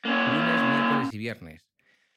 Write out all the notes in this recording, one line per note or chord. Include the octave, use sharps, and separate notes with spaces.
A#3 C#4